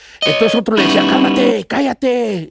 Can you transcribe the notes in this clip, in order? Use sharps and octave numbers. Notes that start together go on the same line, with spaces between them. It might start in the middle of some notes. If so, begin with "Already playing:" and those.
C#5 D#5
G3 B3 C#4 D#4 E4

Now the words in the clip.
Entonces otro le decía, cálmate, cállate.